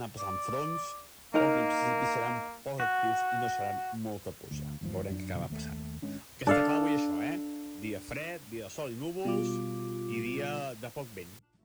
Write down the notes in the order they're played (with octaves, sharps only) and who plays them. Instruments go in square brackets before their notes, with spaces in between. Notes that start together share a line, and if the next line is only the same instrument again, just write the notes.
[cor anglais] D5
[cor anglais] A#3 [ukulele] D#4 A#4 A#5
[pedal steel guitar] F#4
[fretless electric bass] D2
G1 E2 G#2 F3
F#2 D4
B2 D3 F#3
D#2 A3
G#1 G#3 C#4 D4
[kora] D4 A4 F5
[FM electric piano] B2 G3 F4 D6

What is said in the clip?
anar passant fronts però en principi seran poc actius i no seran molta puja. Veurem què acaba passant. El que està això, eh? Dia fred, dia de sol i núvols i dia de poc vent.